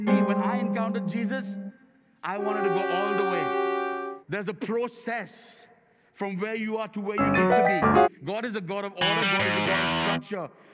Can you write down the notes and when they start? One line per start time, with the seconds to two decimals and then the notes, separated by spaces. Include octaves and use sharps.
0.07 G3 G#3 G#4 C5
2.38 C#4 F#4 G4
7.18 G1 C#4 E6
7.34 F#3 C#6 A6 D#7
7.50 B4 D5 E5 F#5
7.64 D#5 G5 B6
7.82 G1 D2 A3 D6 F6
7.94 F4 F#4 G#4 C#5 F5 F#5
9.02 E3
9.23 G3
9.40 G#2
9.67 E2